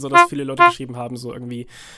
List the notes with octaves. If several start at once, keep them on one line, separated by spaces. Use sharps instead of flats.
F4
F4